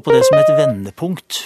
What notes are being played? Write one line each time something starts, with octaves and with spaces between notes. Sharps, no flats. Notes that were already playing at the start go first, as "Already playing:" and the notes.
A#4
C5
D#5